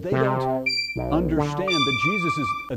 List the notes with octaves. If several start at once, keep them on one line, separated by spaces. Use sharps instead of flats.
C3
D7
B1
D3
D6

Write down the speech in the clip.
they don't understand that Jesus is a